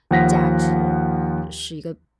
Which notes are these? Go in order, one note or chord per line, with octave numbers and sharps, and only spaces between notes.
D#2 F3 F#5 A#6 B6